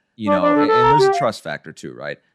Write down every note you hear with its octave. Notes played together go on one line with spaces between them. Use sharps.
D4
D4
A4
A4
A#5
G4
F5